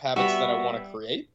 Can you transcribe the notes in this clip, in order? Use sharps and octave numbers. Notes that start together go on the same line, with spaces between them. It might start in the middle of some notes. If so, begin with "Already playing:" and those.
G3 B3 E4 F#4 E5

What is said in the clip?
habits that I want to create.